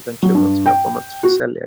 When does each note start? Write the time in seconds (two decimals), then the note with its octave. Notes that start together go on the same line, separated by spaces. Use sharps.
0.23 F#3
0.35 G2
0.66 G5
1.23 F#4